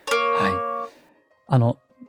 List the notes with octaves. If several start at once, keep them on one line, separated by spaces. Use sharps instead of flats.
A#3 C#5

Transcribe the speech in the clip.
はい。あの、